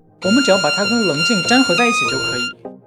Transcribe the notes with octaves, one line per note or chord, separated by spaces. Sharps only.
F6
F6
F6
D#6
F6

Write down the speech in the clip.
我们只要把它跟棱镜粘合在一起就可以。